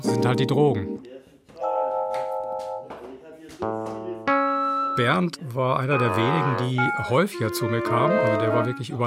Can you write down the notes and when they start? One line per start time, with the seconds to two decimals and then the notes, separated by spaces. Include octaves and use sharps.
0.04 G#3 A#3 C#4 D#4 G4 A#4
1.60 C5 D#5 F#5 G#5 A5 E6
3.62 A2
4.28 C#4 E6
5.91 F#2 D#6 D#7
6.78 G#5 F6 C#7
7.34 F4
7.61 D5
7.85 A3 D#4
8.09 C5
8.49 C#4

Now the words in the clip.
sind halt die Drogen. Bernd war einer der wenigen, die häufiger zu mir kamen. Also der war wirklich über